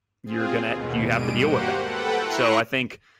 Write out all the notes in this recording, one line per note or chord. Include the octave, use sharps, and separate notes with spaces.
C4 F4 G#4
D#2 B2
G2 G3 G#3 D7 D#7
A#3 F#4 G4 C5 F#5
A4 B4 F#5 G5
E4 A#5 C6 C#6 F#6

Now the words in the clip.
you're gonna you have to deal with that. So I think